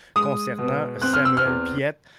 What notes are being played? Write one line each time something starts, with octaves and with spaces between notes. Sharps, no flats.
G#3 D#6
B2
C4 F#6
F6
E6
F6
E2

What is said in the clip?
concernant Samuel Piette,